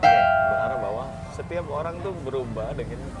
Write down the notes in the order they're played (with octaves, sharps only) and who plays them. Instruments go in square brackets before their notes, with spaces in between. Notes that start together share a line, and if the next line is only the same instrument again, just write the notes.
[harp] E5 F5 G5